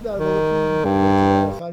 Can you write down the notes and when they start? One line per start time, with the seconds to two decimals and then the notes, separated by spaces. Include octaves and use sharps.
0.19 D#3
0.85 G2